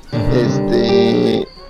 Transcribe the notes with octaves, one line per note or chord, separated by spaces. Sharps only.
D#2 D3
G3
G4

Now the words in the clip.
Este,